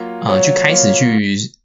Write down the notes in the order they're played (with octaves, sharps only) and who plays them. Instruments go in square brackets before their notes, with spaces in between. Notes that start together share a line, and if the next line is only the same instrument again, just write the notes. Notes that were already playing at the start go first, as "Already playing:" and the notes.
Already playing: [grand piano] F#3 A#3 F4
[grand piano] F#3 [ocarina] C#5
[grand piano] A#3 F4